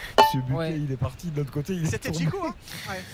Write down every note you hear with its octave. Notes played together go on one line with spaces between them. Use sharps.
D5 A5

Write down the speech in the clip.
Monsieur Buquet, il est parti de l'autre côté. il est C'était. Djikou, hein Ouais.